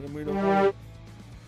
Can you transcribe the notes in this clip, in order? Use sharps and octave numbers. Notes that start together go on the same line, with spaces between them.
G3